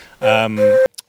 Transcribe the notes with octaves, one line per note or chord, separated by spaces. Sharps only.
C5
C5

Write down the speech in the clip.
Um,